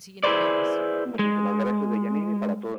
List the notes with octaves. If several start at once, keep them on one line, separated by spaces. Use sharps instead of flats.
E4 G#4 B4 C5 D5
G#3